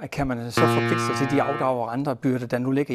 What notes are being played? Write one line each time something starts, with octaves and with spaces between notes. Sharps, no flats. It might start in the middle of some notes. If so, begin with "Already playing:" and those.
A#2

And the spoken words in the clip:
at kan man så forpligte sig til de afdrag og andre byrder, der nu ligger